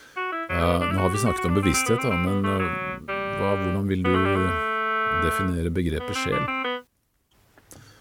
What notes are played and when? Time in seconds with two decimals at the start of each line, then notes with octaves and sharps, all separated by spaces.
0.16 F#4
0.32 E4
0.49 F#3
0.60 A3
0.64 B3
0.81 D4
0.91 E4
0.97 F#4
1.14 G4
1.26 F#4
1.38 F#4
1.49 D4
1.63 C4
1.74 C4
1.86 B3
1.98 C4
2.11 C4
2.26 B3
2.44 A3
2.59 F#3
3.08 G3
4.04 B3
4.15 A3
4.25 G3
4.35 A3
6.00 B3
6.15 C4
6.32 D4
6.48 C4
6.64 B3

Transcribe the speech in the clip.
Uh, nå har vi snakket om bevissthet, da, men hva, hvordan vil du definere begrepet sjel?